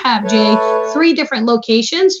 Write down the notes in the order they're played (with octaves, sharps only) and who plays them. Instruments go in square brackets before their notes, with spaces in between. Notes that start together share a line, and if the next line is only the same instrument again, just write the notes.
[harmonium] A3 A4 B4 C#5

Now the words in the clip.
have, Jay, three different locations.